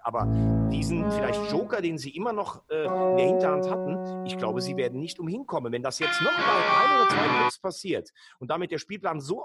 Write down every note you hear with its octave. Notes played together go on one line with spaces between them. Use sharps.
A1
G#3
F#3 F#4
F4
G#3 C#4
G4
G#2 D3
B2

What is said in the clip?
Aber diesen vielleicht Joker, den sie immer noch äh, in der Hinterhand hatten, ich glaube, sie werden nicht umhin kommen. Wenn das jetzt noch bei ein oder zwei Clubs passiert und damit der Spielplan so